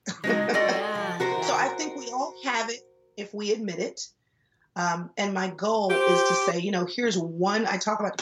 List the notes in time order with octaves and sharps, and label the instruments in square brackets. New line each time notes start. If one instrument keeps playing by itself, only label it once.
[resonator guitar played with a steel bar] G#3 D#4 F#4
F4 F#4 A4 D5 D#5 G5
F3
F#4 A#4 C5
[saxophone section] G4 [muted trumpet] C5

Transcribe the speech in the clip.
Yeah. Yeah. yeah. so I think we all have it if we admit it. Um, and my goal is to say, you know, here's one, I talk about the